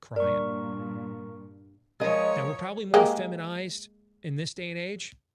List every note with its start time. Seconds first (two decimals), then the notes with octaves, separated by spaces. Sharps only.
0.16 G2 A#2 A#4 D5 C#6
2.00 F3 G#3 A#4 C#5 D#5
2.94 G#3 A#3 G4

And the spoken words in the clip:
crying. Now, we're probably more feminized in this day and age,